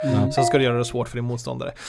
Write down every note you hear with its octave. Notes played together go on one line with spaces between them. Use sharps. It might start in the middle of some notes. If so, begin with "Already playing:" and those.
Already playing: D#5
F4
F4 F5